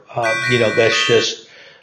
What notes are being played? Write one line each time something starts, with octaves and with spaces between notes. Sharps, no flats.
C#6 F#6 G6 B6 D7
F#6 A#6 B6 D7
D#6 A6 B6 E7 F7 G7